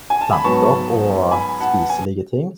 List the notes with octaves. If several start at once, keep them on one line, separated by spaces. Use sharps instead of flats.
G#5
A5
B5
G#2 F#3 B3 A5 C#6
G#5 B5
F#5 A5
G#5